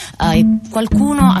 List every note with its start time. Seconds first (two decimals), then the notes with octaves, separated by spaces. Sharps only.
0.22 G#3
0.34 A3
0.91 G#3
1.19 F#3